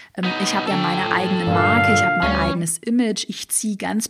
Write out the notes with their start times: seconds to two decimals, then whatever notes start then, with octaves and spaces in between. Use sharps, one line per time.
0.24 B3 D#4
0.67 D3 A4 G5
1.05 A2 F3
1.47 G2 A#2 D3 F5
2.23 D2 G3 C#4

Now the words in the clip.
Ähm, ich habe ja meine eigene Marke, ich habe mein eigenes Image, ich ziehe ganz